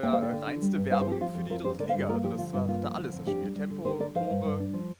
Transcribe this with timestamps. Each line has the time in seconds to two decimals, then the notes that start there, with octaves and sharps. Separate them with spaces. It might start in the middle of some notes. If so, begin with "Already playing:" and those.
0.03 A#3 D5 G5
0.13 C5 F5
0.18 D3 D5 G5
0.32 D3
0.47 D4
0.62 G3
0.77 G2
0.91 G2 C5 F5
1.01 G4 C5
1.06 C4
1.12 G4
1.21 F3 F4
1.35 F2
1.50 F2 F4 A#4
1.64 D4 G4 C5
1.79 D3 A#4 D5
1.89 C5 F5
1.94 G2
2.00 G4
2.09 A#3 F4 A#4
2.24 F3 G4
2.38 D3 F4
2.53 G2 F4
2.68 A#3 F4
2.82 F3
2.97 D3
3.13 F2
3.26 D4 G4
3.42 G3
3.56 G3
3.71 D3
3.85 D3 G4 C5
4.00 D4 A#4 D5
4.15 F3 C5 F5
4.30 G2
4.44 G2
4.60 D4
4.73 F3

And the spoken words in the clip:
ja äh, reinste Werbung für die dritte Liga. Also das war, hatte alles, das Spiel. Tempo, Tore,